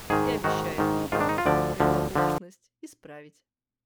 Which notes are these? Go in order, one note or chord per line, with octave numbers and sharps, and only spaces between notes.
G#2 D#3 G#4
G#2 D#3 F#4
G#2 D#3
G#2 D#3 F4
D4
D#4
F4
D2 D3 F3 D5
D2 D3 F3
D3 F3